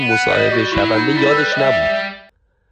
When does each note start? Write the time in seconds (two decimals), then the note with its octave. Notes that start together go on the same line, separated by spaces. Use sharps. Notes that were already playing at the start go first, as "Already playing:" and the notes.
Already playing: B3
0.09 F#5
0.30 G3 D#5
0.51 F#4
0.72 F#3 E4
0.94 D#4
1.15 G3 E4
1.29 A4
1.37 B4
1.52 D#5
1.58 E5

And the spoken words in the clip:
مصاحبه شونده یادش نبود.